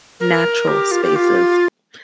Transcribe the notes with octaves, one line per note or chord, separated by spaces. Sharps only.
A#4
G4
F4
G4
F4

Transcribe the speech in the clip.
natural spaces.